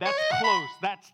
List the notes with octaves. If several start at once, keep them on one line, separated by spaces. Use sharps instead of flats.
C#5
D#5
F#5
B5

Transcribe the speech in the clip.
That's close, that's